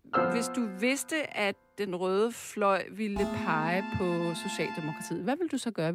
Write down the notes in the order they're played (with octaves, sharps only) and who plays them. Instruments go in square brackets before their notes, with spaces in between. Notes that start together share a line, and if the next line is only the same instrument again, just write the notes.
[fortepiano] F3 B3 C5 E6 F6
[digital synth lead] G#3 [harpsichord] A3 E4 G#4 [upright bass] B3 [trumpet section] F4 F5 A5